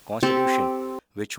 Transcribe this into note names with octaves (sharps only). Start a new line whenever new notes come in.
C4 G4 A4